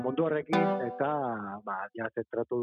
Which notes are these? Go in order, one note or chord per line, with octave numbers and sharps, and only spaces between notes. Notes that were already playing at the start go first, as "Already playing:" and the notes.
Already playing: B3
G3 B3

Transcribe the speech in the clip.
mundu horrekin, eta, ba, ja, zentratu